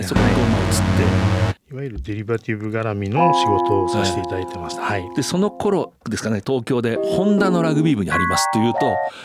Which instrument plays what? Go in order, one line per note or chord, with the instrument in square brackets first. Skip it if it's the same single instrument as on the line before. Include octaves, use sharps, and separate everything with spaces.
[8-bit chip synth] G#1 F#2 A2
[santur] C4 F4 [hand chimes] G#5 B5
[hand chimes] E4 G4 D#5
A#3 C#4 E4 F4 G#4
C6 C#6 F#6 G#6 B6
D5 G5 A#5
C#5 D#5 F5 F#5 A5 A#6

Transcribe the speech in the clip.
ねそこにこう、まあ、移って、はい、いわゆるデリバティブ絡みの仕事をさせていただいてました。はい。で、その頃ですかね、東京で、ホンダのラグビー部にありますというと、